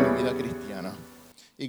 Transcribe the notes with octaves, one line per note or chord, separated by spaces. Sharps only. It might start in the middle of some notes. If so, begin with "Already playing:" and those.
Already playing: E2 C#3 E3 G3 B3 C#5